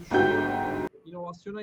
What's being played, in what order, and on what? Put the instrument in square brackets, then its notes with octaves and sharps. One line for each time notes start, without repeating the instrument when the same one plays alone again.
[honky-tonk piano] G1 G#2 F#4 G4 G6